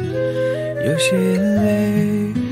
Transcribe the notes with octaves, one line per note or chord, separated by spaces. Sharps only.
C5
C5
D#5
D5
C5
A#4
D5
F5
D#5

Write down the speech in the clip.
有些眼泪